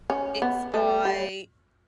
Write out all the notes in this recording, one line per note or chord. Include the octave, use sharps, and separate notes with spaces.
C#4
B3
A3
G3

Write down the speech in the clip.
it's by